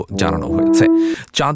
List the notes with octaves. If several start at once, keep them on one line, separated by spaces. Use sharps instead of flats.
G2
E4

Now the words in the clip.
জানানো হয়েছে। চাঁদ